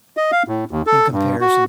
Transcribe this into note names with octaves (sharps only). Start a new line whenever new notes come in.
D#5
F5
A2
D#2
A4
G2
F#4